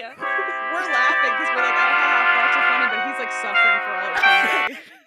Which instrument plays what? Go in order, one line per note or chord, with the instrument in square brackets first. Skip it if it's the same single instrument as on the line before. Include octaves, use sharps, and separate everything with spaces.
[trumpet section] C4 E4 G4 C#5
D5
G3 B3 D4 F4
F5
C4 D#4 F#4 F#5
F5
A3 D4 F#4 G5